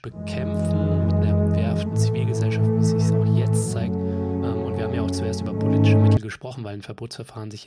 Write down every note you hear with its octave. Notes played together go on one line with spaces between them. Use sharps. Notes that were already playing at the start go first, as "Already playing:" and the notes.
F#2 E3 G#3
A2 E3 A3
F#2 C#3 F#3 A3 C#4
G#2 D#3 A3 C#4